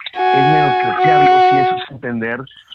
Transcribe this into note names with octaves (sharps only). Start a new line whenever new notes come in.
F#4 G#5
F#4